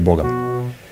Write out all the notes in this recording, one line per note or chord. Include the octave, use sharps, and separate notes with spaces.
B2 F#4